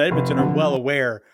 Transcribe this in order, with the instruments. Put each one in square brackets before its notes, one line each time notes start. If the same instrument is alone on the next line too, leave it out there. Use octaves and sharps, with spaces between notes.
[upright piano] F1 [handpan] F3
[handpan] F3
[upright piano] D3 [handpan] F#3
[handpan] F3